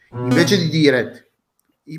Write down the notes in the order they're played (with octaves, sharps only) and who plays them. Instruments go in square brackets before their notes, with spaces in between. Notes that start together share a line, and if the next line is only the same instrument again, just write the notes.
[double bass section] B2
[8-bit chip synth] B3
C#4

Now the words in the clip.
Invece di dire